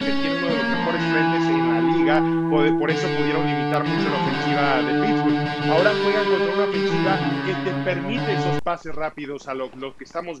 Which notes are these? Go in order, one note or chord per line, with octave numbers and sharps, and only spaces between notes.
C#4
A#3
F3
E3
D3
E3
G3
F3
C#3
D3
D3
D3
D3
G3
G3
E3
D3
C#3
D3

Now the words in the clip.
que tiene uno de los mejores frentes en la liga, por, eso pudieron limitar mucho la ofensiva de Pittsburgh. Ahora juegan contra una ofensiva que te permite esos pases rápidos a lo, que estamos